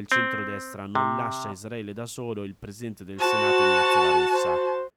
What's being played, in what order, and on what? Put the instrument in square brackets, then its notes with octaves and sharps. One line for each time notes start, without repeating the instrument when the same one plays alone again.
[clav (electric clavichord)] C4
C3
[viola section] F#4 [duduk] C5 [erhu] A5
[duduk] C5